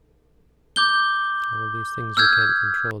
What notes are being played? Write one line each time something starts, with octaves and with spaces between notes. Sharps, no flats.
D6 G6 G7
E6 F6 G6 G#6